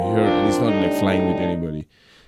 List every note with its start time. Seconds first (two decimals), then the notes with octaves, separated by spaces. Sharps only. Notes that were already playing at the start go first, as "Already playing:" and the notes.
Already playing: F3 C4 F4 A#4
0.23 D4
0.66 A2 G3 D4 D#4 A4
1.09 D#4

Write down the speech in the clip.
here and it's not like flying with anybody